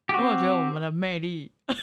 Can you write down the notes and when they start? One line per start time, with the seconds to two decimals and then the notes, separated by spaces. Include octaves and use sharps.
0.09 G4
0.14 F#4
0.19 C4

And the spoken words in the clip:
因为我觉得我们的魅力，